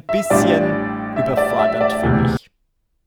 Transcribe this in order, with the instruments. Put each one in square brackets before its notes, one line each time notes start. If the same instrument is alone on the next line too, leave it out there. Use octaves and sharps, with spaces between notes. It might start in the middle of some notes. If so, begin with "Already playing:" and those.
[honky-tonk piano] E5
[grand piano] A1 A2 G3 D4 F4 [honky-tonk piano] D5
[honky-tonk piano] E5
D5
E5
D5
[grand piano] E1 D2 C3 E3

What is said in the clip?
bisschen überfordernd für mich.